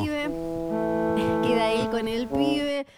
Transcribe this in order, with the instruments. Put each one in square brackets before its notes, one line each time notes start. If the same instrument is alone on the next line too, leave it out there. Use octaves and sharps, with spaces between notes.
[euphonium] E3
[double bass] A3
[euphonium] C#3